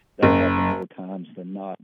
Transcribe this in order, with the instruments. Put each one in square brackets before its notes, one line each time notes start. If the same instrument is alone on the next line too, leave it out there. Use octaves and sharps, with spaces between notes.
[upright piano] F#1